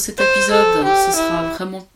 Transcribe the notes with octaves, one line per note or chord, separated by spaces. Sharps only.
C5
A4
G4
E4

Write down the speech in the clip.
cet épisode, hein. ce sera vraiment